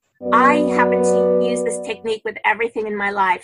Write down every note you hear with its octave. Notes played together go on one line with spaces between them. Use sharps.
F#2 B3 D5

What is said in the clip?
I happen to use this technique with everything in my life.